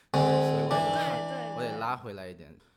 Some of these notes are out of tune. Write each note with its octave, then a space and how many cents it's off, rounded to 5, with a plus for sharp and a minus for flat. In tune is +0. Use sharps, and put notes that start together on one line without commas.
D3 +40 G#3 +0 C4 +0
E3 -20 D4 +0